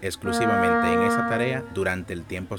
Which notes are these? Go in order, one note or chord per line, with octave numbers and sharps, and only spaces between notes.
A#3 A#4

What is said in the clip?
exclusivamente en esa tarea durante el tiempo